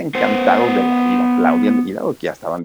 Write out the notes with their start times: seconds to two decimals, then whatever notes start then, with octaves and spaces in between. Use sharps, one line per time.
0.15 B3 C5